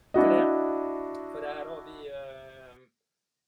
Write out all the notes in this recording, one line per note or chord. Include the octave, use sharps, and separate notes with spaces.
D4 E4 F#4 D#5